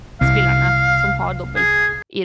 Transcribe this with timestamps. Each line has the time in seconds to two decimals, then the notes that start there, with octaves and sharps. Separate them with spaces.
0.21 C2 F5
1.56 G#4